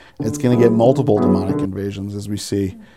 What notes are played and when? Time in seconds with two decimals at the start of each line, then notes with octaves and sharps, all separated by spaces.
0.20 D3
0.52 F#3 B3 E4 G#4
0.84 D3
1.17 F#3 B3 E4 G#4
1.49 D3